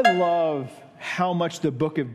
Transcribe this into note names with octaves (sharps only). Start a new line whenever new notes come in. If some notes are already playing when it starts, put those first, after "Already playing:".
F5 F6 G#6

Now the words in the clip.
love how much the book of